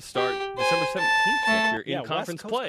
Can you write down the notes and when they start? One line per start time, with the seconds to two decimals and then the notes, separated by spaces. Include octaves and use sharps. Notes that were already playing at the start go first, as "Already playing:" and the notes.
0.16 G4
0.58 C5 G#5
0.98 A5
1.44 A3 A5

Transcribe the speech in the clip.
start December 17th next year in yeah, conference play.